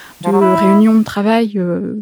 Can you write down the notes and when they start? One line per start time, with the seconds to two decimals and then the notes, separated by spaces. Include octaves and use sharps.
0.24 F3
0.33 F#3
0.41 E4